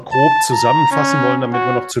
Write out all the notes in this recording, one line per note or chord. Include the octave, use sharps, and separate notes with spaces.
A5
A#5
C#4
F#4